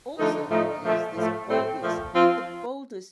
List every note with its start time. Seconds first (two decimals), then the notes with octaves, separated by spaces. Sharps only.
0.18 D3 F3 A3 D#4
0.50 A2 F3 A3 D#4
0.83 A#2 F3 A3
1.16 A2 F3 A3
1.48 A2 A3 C4
1.81 A#2 F3 A3
2.14 F3 C4 F4